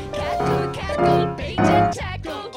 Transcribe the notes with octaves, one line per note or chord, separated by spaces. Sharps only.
D5
F5
F2 C#3 F3 F#5
D5
F2 C#3 F3 F5
A1 G#2 F3 G#3 F#5
F5